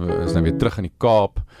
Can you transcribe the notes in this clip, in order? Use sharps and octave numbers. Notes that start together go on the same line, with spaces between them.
G#4
E3
C#3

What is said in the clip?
is nou weer terug in die Kaap